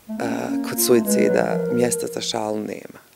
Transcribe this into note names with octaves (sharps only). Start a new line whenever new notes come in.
A3
A#3 C#4
C#4
F4
A3
G#3 B4
F#3
E3
F3 A#4
F3